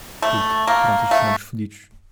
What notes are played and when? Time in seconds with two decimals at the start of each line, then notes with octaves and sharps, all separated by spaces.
0.22 A3
0.67 A#3
1.11 A3